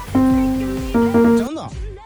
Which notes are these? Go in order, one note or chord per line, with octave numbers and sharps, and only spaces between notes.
C4
A#3
A#3
A#3